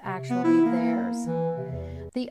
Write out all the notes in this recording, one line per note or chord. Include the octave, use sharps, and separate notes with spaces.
C3
B3
E4
A#3
E3
C3
E2